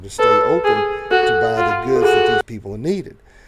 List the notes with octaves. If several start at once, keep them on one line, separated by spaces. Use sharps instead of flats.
A4 B4
G#4
F#4 A4
F4
A4
F#4 G#4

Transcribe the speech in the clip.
to stay open to buy the goods that these people needed.